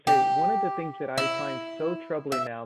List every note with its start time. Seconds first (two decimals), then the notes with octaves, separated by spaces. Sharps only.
0.07 G4
1.18 E4
2.32 E5